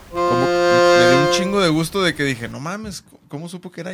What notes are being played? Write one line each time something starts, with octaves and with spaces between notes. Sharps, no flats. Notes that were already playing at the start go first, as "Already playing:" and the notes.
F3 C5